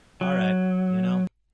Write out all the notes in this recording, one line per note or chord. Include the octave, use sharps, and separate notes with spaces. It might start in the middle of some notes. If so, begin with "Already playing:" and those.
F#3